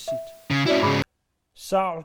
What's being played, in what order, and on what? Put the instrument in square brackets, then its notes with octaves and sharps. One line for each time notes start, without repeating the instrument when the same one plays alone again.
[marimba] E5
[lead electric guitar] C#3
[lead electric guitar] C#4 E4 [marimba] F#4 D5 E5
[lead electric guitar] G#2 C#3 [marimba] G#4 B5 D6